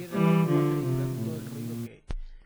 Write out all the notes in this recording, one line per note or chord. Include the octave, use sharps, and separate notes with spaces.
E3 G3
D3 F3
C3
A2
A#2